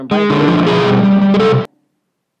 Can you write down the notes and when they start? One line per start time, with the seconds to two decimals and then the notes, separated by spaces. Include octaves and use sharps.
0.11 G#3
0.30 D3
0.48 F3
0.67 B2 G#4
0.84 G3
1.03 G3
1.21 G3
1.34 G#4
1.40 C3 A4